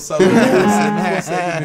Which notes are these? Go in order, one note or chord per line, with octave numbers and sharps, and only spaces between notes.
F#3
A#3
C4
F#3
G#3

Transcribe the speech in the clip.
Salomão, você não consegue